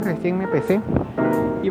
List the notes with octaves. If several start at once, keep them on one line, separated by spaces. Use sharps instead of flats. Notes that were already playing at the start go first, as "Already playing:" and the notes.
Already playing: C3 E3 A3
A#4
A4
A#4
C3 D#3 F#3 A#3 A#4
B4
A#4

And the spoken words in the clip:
recién me pesé y